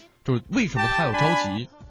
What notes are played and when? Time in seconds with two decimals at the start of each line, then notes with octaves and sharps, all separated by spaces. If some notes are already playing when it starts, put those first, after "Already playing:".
0.76 G4 G5 A5
1.13 D4 G#5 B5